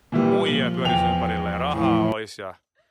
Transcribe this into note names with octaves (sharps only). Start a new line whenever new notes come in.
A#2 E3 G3
A#2 F3 F#7
E2 G5 F7
A2 E3 F3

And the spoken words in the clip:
muijia pyörisi ympärillä ja rahaa olisi ja